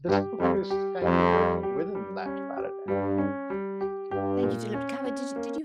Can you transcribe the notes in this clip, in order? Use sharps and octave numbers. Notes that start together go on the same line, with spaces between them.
G2 G4
F2 G3
G4
F2 G3
G3
G4
G3
C#4
G4
G2 G3
C#4
G3
G4
G2 G4
A#2
C#4
C#4
A#3